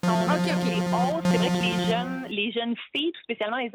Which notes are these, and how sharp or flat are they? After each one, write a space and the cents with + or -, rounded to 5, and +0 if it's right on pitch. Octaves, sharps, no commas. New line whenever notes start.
F3 +20
F3 +25